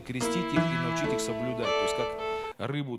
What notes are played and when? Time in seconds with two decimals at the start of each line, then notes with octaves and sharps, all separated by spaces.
0.21 A#3 E4
0.56 E3
1.04 A3
1.62 A4 D5
2.18 A4